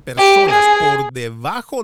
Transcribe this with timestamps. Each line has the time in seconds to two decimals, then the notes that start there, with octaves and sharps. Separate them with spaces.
0.18 G4
0.49 G#4